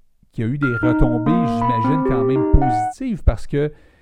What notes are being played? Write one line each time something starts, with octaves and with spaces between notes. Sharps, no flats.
F6
D#4
A#3
B5
C4
G4
D#4
F#5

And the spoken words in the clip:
qui a eu des retombées, j'imagine, quand même positives parce que